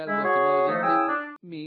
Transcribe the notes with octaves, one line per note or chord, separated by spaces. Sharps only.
G#3 E4
F#4 G#4 C#5
F3 A3 D#4
C#3 E4 G5 G#5 D#6 E6
D4